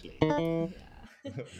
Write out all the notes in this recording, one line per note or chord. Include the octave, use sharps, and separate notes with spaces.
D#3
D4
E3